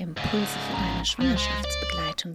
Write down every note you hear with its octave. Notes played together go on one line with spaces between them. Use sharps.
G#2 C#3
A1 A#5
C#2 F3 C5
G#3
D5